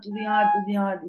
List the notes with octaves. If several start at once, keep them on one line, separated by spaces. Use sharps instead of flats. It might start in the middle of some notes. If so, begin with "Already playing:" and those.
G#5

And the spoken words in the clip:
Tudo em ordem, tudo em ordem.